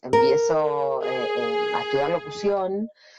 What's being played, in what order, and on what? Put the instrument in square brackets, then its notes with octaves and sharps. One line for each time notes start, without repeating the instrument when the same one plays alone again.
[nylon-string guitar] A#4
[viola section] G#4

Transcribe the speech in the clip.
Empiezo eh, eh, a estudiar locución,